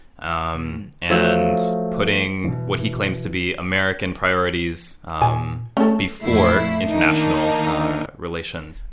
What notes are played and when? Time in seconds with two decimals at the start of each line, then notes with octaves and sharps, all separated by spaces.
1.10 F3 F#3 A3
2.44 B2 E3
5.21 A#2 G#5
5.77 A3 C#4 A4
6.23 F2 A#2 A3 E4 C7
6.87 D#3 A#3 D4 D#4